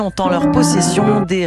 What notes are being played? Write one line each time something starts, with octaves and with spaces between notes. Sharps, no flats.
G3 C#4
E3 D4
E3 D4
B3
F4
F#3
G4
C#3
G#4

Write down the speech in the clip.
ont en leur possession des